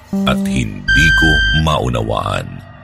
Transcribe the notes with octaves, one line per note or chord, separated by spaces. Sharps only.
G3
G#1 G6